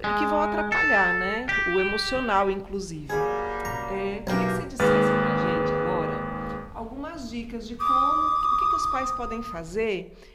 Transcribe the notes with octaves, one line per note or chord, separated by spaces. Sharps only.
G#3
A4
G4
F#3 G3 A#3 G#4
C3 C#4 A#5
B1 E3 F#3 A#3 G4 A#4 G5
G#1 D#2 G#3 B4 F6 A6
D6 D#6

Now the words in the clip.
e que vão atrapalhar, né? O emocional inclusive. É, queria que você dissesse para a gente agora algumas dicas de como, o que, que os pais podem fazer